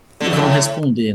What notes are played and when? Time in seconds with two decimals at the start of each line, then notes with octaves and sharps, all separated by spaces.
0.21 D3
0.27 E2
0.33 F2
0.39 A2